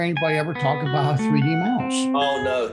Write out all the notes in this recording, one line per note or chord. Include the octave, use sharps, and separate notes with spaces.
G#5
B3
F#4
A3
F#5
C4
G#4